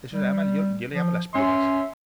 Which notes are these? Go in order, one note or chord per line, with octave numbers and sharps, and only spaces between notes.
G3
F3
C#4 E5 C6